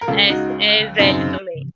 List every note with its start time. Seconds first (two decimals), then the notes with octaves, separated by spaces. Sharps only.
0.01 A#4
0.07 C#2 C#3 F4 A4
0.30 D#4 F#4
0.99 F#2 C#3 C4 D#4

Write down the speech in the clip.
é, é velho também.